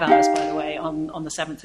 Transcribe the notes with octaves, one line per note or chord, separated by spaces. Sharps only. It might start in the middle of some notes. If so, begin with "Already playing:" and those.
D#4 G4 F5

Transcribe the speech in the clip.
hours, by the way, on, on the 7th